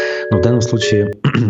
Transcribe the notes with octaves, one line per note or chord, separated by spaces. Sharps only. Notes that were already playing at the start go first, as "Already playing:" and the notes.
Already playing: F#4 A4 D5 G#6
F#4 A4 D5
G#4 D5 A6